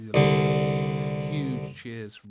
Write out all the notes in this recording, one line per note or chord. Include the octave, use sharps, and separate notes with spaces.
C2 D3